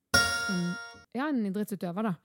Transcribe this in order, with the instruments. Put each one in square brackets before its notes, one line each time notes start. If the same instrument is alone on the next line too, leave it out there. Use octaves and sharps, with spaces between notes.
[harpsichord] A#4 C#5 F5 C#6